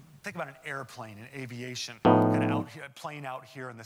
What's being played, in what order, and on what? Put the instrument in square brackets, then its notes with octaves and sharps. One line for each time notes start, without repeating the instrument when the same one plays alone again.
[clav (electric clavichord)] A2 [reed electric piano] F3 B3 D#4